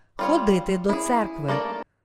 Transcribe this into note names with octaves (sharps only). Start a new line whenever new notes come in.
G3 F4 C#5
E4 G#4
A3 A#3 A4 D5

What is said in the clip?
ходити до церкви.